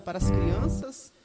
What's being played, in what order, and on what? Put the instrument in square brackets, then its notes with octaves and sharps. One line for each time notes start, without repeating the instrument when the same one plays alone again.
[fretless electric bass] D#1 A1 [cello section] G2